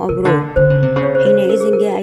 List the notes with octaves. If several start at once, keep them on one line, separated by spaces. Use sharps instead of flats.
C3 A#4
D3
D3 C5
C#3
C3
C#3
C#5
C5
C5
A#4
G#4
A#4